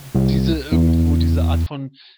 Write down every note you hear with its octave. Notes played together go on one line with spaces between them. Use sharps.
C2
E2